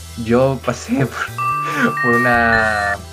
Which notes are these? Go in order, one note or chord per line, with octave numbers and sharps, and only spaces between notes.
D6
A#6
A6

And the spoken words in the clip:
yo pasé por, por una